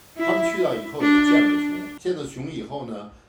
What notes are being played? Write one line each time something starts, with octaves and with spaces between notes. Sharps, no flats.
E4
D4